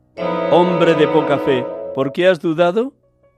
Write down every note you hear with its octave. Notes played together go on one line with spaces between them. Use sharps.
F2 F3 B3 D#4 E4 C#5 E5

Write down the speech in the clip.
Hombre de poca fe, ¿por qué has dudado?